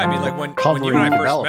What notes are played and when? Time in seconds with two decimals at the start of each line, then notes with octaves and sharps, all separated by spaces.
0.03 F3
0.58 C5
0.94 D3
1.12 F5